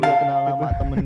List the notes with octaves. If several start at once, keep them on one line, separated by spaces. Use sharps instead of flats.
F5 A5